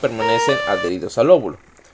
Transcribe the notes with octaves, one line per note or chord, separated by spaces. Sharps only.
A#4
D5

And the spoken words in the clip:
permanecen adheridos al óvulo.